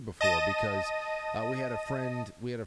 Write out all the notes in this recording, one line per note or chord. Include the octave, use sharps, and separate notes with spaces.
D#5 A5 A#6 D#7